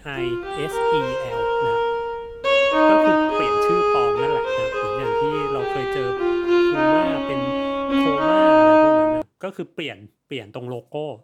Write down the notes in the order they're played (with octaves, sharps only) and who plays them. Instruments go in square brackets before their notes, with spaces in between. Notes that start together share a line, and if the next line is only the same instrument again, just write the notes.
[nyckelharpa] F4
G4
A#4
C5
A#4
C#5
D#4
D#4
G#4
A#4
C5
G#4
A#4
G#4
G4
F4
F4
D#4
C#4
C#4
D#4